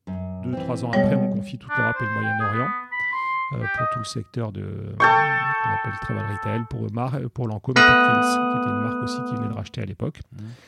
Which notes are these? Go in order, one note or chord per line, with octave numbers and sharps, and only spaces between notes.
F#2
E3 C4
B2 G3 G#3 C#5 G5
D4
C5
G5
G#4
B3
B5
C6
G4
D#5
A4 G5 C#6
A3 B3 F#5 B5 D#6 F#6